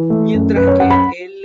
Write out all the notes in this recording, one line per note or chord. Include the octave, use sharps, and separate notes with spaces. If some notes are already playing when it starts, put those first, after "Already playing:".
Already playing: E3
A3
F#2
F#2 B4
C#5
F#2 F#5
B5